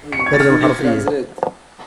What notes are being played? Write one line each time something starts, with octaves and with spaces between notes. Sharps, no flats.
C#7
C#6
G#6
A6
F6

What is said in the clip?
ترجمة حرفية.